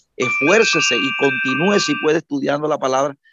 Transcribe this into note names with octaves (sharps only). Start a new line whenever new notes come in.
D6 D7
D#7
G6
E7
D6
F7
D6
G6
D6
D6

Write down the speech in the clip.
Esfuércese y continúe si puede estudiando la palabra,